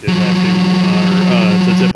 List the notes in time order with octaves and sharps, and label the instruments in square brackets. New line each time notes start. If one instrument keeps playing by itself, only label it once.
[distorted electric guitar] F3 F#3